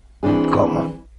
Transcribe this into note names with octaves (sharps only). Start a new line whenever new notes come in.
E3 C4 D4 G#4